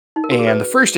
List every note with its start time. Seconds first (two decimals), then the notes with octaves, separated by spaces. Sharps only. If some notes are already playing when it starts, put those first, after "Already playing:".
0.16 D#4
0.24 A#4
0.31 F#4
0.39 G#4
0.47 B4